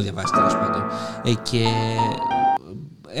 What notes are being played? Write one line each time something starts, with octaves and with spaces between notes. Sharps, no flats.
D6
A#1 A2 E3 A3 C#4 D#6
A5
A#5
G5